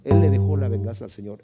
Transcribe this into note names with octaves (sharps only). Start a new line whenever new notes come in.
G2